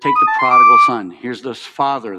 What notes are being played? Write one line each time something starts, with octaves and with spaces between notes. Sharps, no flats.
B5
D#6
A5
C6
D6